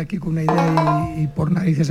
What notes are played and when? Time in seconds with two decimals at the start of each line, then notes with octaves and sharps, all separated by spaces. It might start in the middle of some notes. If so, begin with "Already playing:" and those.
0.48 D#3
0.58 C#4
0.68 E3
0.77 E4
0.87 F4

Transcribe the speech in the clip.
aquí con una idea y, por narices